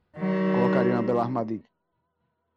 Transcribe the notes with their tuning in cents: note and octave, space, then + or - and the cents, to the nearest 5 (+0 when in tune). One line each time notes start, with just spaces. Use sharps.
D#3 +0 F#3 +40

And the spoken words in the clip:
Colocaria uma bela armadilha.